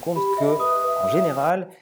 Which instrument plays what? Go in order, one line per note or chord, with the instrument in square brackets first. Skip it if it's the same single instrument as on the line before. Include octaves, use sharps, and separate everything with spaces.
[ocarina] G4 [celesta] B5
[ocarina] D#5 [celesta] E5
[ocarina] B4 [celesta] D#6
[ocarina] E5